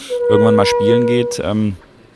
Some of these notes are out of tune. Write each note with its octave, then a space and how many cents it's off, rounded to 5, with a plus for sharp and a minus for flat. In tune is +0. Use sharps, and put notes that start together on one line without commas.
B4 -40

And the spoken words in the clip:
irgendwann mal spielen geht. Ähm,